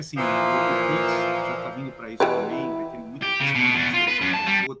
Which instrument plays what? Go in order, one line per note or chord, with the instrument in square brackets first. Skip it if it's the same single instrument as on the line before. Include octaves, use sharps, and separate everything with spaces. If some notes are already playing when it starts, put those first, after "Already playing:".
[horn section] A#2 E3 F3
[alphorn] B2 [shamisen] E3 G4 B4
[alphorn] E4
[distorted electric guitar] G4
C#3
B2
E2
F4
B4
F#2
A5
G3